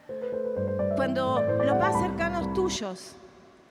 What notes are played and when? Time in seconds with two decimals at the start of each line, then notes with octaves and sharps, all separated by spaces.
0.09 A3 C5
0.21 B4
0.32 A3 C5
0.44 B4
0.56 G2 C5
0.68 C5
0.79 G2 D5
0.91 E5
1.02 E3
1.26 A2
1.36 D5
1.48 A2 C5
1.60 D5
1.71 G3 F#5
1.82 A5
1.94 C2 B5
2.18 C2
2.41 C2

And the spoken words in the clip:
Cuando los más cercanos tuyos